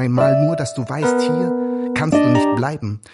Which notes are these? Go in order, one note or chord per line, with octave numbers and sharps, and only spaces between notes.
D5 E5
B3 A#4 B4
D4 D#5
G4 A#5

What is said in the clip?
einmal nur, dass du weißt, hier kannst du nicht bleiben,